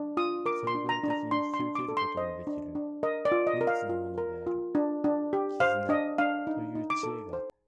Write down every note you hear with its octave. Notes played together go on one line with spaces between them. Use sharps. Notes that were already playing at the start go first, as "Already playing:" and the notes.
Already playing: D4
F4 D#6
A#4 D6
C6
D4
A#5
D4
A#5
D4 C6
C6
D4
D6
A4
C6
C5 D#5
D4
D4
A#4 D#5
D5
F4
D#5
A#4
F5
F4
A#4
F4
D4
D4
G4
C5 F5
D4 D#5
D4 F5
D#4
D#4
D6
A4
C5